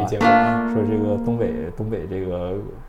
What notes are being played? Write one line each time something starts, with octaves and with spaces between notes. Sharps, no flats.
A3 A#3 D4 F4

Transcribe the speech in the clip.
没见过啊。说这个东北东北这个